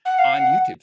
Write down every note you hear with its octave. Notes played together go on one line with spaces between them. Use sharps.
F#5
F5
F#5